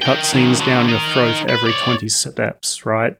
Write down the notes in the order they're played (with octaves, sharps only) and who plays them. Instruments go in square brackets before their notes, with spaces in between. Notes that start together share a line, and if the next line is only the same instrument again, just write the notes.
[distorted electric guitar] A#4 G5
F#2 D#3
D3 F#3
D#4 A#4
B4
C#5 D5